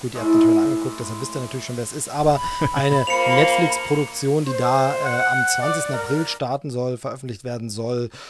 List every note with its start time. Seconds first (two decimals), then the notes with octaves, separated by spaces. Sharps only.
0.15 A2 G#3
2.36 B5
3.07 F3 A#3 C#7 F7
4.46 C5
5.04 F#5
5.61 D5
5.93 A#4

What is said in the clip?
Gut, ihr habt den Trailer angeguckt, deshalb wisst ihr natürlich schon, wer es ist. Aber eine Netflix-Produktion, die da äh, am 20. April starten soll, veröffentlicht werden soll